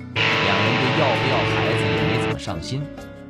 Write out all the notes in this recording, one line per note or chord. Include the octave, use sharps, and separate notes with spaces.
A2 D#3